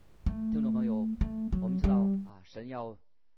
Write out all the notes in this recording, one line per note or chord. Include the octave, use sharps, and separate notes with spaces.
A3
A3
F#3
G3